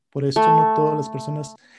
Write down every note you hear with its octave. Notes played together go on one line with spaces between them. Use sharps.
A3